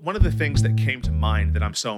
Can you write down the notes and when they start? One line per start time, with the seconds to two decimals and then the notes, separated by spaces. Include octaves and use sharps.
0.20 A2
0.54 A2
1.04 D#2